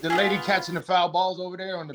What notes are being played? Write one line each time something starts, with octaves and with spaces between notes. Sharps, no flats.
B3 E4 F4 G#4